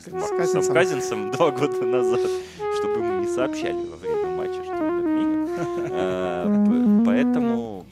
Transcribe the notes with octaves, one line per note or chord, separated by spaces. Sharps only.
F#4
G#4
F#4
G#4
F4
F#4
F4
D#4
F4
A#4
G#4
F#4
F#4
F4
D#4
F4
F4
D#4
F4
F#4
F#4
G#3
B3
G#3
A#3
B3
A#3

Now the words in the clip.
с Демаркусом Казинцем. Казинцем два года назад, чтобы ему не сообщали во время матча, что он обменен. Э, Поэтому,